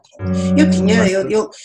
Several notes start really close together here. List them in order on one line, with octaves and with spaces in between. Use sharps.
F#2 F#3 G3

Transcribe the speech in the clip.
pronto. Eu tinha, eu, eu,